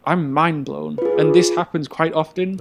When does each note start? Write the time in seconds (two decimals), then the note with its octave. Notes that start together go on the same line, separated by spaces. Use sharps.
0.98 B4
1.02 F4
1.05 G#4